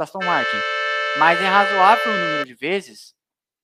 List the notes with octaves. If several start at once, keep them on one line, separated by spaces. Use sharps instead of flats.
A4 C5 D5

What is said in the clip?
Aston Martin. Mas é razoável o número de vezes